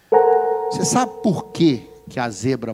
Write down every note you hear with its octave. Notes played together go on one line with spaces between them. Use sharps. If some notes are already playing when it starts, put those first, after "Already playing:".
A4 A#4 C5 F#5 G#5 A#5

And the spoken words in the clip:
Você sabe por quê que a zebra